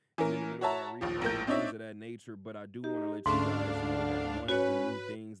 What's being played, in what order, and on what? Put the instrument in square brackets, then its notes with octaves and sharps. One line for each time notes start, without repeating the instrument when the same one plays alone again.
[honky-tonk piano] E3 C#4 A#4
F#4 C#5 E5 A5 A#5
A#1 D#2 F3
A#1 A2 A#4 G6
C4 D4 D#4 C#5 E5
[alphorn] D#4 [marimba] G4
[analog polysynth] D2 D4 F5 [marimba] G#2 C#4 [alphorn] A3
[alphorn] D3
[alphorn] C#4 [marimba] F#4 C#5 [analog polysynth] B4